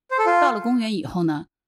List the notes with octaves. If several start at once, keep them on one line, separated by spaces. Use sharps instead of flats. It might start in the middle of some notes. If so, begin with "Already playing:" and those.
C5
A4
F4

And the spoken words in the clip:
到了公园以后呢，